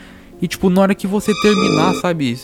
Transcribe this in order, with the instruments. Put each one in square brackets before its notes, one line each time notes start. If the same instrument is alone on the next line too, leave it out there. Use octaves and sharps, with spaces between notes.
[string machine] D6 D#6
[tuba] G#1 [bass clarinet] A4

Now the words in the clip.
E, tipo, na hora que você terminar, sabe?